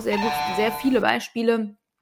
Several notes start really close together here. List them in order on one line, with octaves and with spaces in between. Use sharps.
A#5 A5 F#5